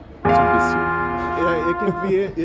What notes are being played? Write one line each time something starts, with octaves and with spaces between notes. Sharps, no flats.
E2 F4 F5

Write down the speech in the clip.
So ein bisschen. Ja, irgendwie,